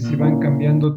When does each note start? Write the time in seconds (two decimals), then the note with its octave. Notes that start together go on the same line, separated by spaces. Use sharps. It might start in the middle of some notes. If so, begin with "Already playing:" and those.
Already playing: A#2
0.20 A#3 C#4 E4
0.48 A#2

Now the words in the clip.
se van cambiando